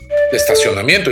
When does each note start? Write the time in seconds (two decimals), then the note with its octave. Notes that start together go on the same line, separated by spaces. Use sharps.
0.10 D5
0.29 D5
0.48 A4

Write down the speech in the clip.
estacionamiento.